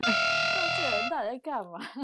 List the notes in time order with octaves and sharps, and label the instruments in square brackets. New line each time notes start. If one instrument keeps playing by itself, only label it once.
[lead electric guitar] E5 F5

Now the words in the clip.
那这人到底在干嘛？